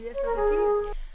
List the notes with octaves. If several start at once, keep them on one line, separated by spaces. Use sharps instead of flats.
C#5
A#4
G#4